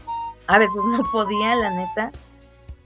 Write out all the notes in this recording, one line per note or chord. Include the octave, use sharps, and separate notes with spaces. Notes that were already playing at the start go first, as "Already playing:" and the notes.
A#5
C6
C6
C#6
B5
C6
A5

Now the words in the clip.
A veces no podía, la neta.